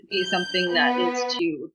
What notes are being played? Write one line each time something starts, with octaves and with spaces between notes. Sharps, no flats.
G6
B3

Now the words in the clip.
be something that needs to